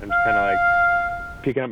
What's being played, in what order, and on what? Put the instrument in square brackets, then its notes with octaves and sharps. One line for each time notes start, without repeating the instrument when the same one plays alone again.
[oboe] F5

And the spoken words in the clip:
I'm just kind of like peeking up.